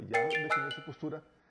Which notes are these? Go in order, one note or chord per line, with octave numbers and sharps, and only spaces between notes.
A#4 G5 A6 C7 C#7
A6 C7 D7 F7 G7
D#5 G#5 E6 F#6 C7 D7
F#7